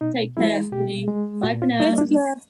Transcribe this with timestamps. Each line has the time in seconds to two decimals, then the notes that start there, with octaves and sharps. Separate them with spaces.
0.01 B2 D#4
0.37 G#3 E4
0.72 B2 G4
1.07 G#3
1.43 A#2 F#4
1.62 F4
1.80 G3 A#3 D#4
1.98 D4